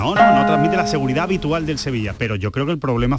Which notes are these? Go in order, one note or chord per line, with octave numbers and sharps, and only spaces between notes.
G#3 F5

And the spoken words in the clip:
No, no, no transmite la seguridad habitual del Sevilla, pero yo creo que el problema